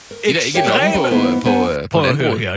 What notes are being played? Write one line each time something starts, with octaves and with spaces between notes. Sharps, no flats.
A#4
G4 A#4 C#5 E5 G5
D#3 A#3 B3 E4 C5
B3 D4 C5 F#5 G#5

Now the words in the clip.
De er ikke lommen på, øh, på, øh, på Prøv at høre her.